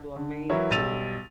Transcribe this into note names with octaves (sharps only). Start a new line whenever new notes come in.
D3
E3 F#3 E4 A#4 C#5
B1 G3 E6 A6 D#7 F7